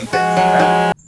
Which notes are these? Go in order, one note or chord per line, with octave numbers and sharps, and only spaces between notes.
F3 G#3 F#4
F#3
F#3